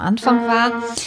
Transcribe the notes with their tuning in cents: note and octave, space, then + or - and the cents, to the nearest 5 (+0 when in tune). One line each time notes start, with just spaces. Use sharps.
A#3 +5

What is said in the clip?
Anfang war.